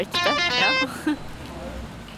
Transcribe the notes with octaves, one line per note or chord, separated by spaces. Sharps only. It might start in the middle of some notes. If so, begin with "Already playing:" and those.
F4
D5
F4
B3
C5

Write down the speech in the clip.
ekte. Ja.